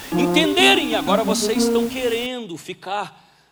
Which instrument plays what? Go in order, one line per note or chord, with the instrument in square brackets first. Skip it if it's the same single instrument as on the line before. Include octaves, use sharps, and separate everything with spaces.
[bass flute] F3 [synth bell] D#4
[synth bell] G4
C4
D#4
C#4
[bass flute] G3 [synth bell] C4
[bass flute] G3
[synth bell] A#3
[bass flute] G#3
[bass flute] A#3 [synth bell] C4